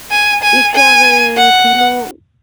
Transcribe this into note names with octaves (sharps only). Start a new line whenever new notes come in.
G#5
G#5
G#5
F#5